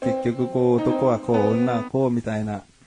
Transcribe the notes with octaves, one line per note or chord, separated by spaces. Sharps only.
C4
D#4
C4
B3